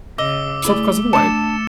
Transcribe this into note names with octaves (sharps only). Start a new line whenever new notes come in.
C#3 D#5 D6 E6 G7
A3 E4 G#4 D5
D4 A5 A6 C#7 E7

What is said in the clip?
só por causa do hype.